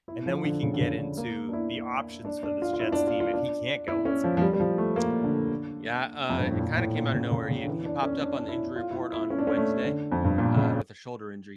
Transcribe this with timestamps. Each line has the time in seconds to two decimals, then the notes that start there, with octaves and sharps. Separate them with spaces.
0.08 E4
0.26 F3
0.44 D3
0.63 C#3
0.74 D3
0.81 C#3
0.98 D3
1.17 A#3
1.49 D4
1.53 E4
2.25 D4
2.43 D4
2.62 F4
2.73 F4
2.80 E4
2.92 D4
3.07 F4
3.20 F4
3.34 D4
3.88 E4
4.05 C#4
4.24 F3
4.37 F3
4.41 G3
4.53 G3
4.60 F3
4.78 A3
4.96 A#3
5.24 D3
6.30 F2
6.40 G2
6.50 A2
6.59 A#2
6.77 A2
6.96 A#2
7.14 C#3
7.31 C#3
7.50 C#3
7.63 D3
7.67 E3
7.85 D4
8.03 C#4
8.21 D4
8.37 D4
8.48 E4
8.76 F4
8.91 E4
8.94 F4
9.13 E4
9.30 C#4
9.38 D4
9.47 C#4
9.57 A3
9.84 D3
10.12 F2
10.24 G2
10.38 A#2
10.56 C#3